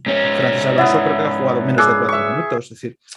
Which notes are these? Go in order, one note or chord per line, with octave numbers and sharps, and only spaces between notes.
G#2 C#4
B3 E4 E5 F#5
G#4 D6 E6 F#6
E5 C#6